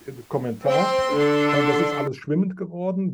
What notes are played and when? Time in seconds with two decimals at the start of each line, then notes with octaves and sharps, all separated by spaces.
0.66 C4 G5 C6
1.16 D3 D4 A4 C6